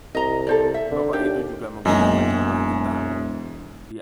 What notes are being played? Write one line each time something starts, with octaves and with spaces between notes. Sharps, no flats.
C2 D#5 A#5
A4 C5 D5
E5
D3
D#2 D4 G4
E1 F#2 D#3 G#3 A#3